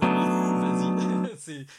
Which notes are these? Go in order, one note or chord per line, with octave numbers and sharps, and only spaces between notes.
F#3 A3 B3 D4 D#4